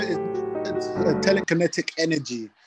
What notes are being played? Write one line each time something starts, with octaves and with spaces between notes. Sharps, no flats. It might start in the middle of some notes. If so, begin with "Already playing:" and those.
Already playing: A1 A2 F#3 A3 G4 A4 C5
G4
F#4
D#4
F#4
G1 G2 F#3 A3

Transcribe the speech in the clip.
It, it's uh, telekinetic energy.